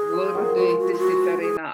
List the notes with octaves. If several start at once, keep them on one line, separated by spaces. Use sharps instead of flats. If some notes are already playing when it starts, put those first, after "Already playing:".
Already playing: G#4
F3
D#3 F#3
F#3
F3 G#3 F#4
F4
F#4
F4
F#4
G#4